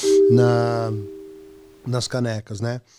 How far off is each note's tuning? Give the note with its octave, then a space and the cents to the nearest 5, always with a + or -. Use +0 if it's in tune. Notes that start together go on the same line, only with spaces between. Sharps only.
D#4 +25 G4 +5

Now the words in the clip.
na nas canecas, né?